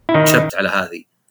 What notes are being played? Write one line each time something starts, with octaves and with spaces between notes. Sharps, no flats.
E4
D#3 D#4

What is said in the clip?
نشبت على هذه.